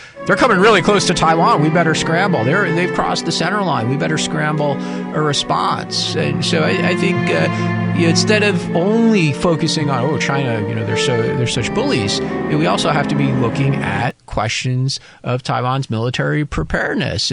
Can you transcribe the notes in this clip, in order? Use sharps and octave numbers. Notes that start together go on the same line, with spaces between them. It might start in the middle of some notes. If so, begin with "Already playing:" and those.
C#3 F3 A3 C4 E4 C#5
B4
A4
G#4
G4
A#4
A4
D3 F#3 B3 G4
F#4
G4
G4
G#4
F#4
F#4
A2 F3 A3
F4
F#4
G#4
D3 F3 A3 D4 A4
A#4
A4
D#2 C#3 E3 G#3 C4 G4
F#4
G#4
A4
G#4
F#4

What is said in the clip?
they're coming really close to Taiwan. We better scramble. They're they've crossed the center line. We better scramble a response. And so I, I think. Uh, you know, instead of only focusing on oh China, you know they're so they're such bullies, you know, we also have to be looking at questions of Taiwan's military preparedness